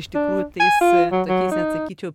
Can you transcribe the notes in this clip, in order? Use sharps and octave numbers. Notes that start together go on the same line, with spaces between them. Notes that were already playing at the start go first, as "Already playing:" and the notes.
D4
G#5
F4
F#3
F#3
D#4